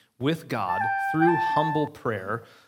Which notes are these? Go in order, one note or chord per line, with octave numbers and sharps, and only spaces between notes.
A5
G5
G5
A5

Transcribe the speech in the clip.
with God through humble prayer